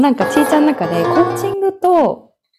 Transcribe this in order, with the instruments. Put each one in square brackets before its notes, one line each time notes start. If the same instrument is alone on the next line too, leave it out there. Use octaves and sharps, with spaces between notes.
[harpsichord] G#2 [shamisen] G#4
[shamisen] A4
G#4
G4
[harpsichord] G#2
A2
[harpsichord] A#2 [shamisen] F4
[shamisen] F#4
G4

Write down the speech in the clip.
なんかちーちゃんの中で、コーチングと